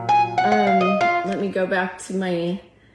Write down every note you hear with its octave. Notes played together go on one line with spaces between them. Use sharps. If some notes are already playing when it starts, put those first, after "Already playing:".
Already playing: A#2 F#3
G#5
F#5
F#5
F5
D#5
F4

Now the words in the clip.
um, let me go back to my,